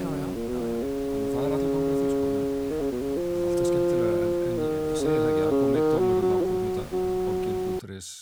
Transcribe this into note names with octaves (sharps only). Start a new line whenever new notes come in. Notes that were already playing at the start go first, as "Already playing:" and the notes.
Already playing: F#2
A#2
B2
A#2
C#3
D#3
C#3
B2
C#3
F3
D#3
C#3
D#3
C#3
D#3
F#3
F#3
F3
F#3
F#3